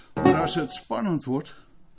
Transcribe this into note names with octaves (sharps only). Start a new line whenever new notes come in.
D#2
F#4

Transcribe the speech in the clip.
Maar als het spannend wordt,